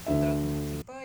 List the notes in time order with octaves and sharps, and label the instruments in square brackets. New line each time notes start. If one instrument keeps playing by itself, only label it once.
[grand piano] D2 D3 E5